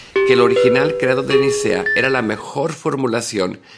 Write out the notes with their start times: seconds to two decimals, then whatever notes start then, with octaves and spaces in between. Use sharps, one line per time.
0.16 G4
0.56 B4
1.30 G#4
1.86 A6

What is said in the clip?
que el original credo de Nicea era la mejor formulación